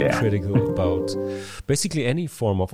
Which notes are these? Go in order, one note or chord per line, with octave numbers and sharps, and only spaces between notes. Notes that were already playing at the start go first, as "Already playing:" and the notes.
Already playing: D4 C5
F3
G2
G2
D4 A#4
F3 C5
G2 A#4
G2 C5
G3 C5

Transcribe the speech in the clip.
yeah. critical about basically any form of.